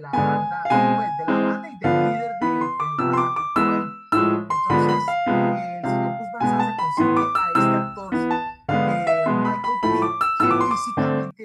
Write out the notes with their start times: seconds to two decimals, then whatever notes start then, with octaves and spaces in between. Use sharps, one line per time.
0.13 D3 G#3 B3 G#5
0.65 F5
0.70 B2 G#3 C4 G#5
1.27 E3 G#3 C4
1.84 D3 F3 B3 F5
2.41 E3 B3 B5
2.61 C6
2.80 D6
2.98 C3 F3 B3 E6
3.13 C6
3.17 D6
3.36 D6
3.56 E3 G#3 B3 E6
4.12 A2 F3 G#3 E6
4.50 C6
4.70 D3 F3 G#3 B3 B5
4.89 B5
5.08 F5
5.26 C3 F3 G#3 B3
5.83 C3 F3 G#3 F5
6.40 B2 G#3 B3 G#5
6.59 A5
6.78 B5
6.97 A2 E3 B3 C6
7.17 D6
7.35 E6
7.55 C3 E3 G#3 C4 E6
8.12 E3 B3
8.31 A5
8.69 D3 G#3 B3 F5
8.88 F5
9.07 E5
9.26 B2 G#3 B3 C6
9.45 B5
9.64 B5
9.83 A2 F3 A3 B5
10.02 D6
10.21 E6
10.40 A2 F3 B3 E6
10.51 D6
10.61 C6
10.71 D6
10.97 D3 A3 C4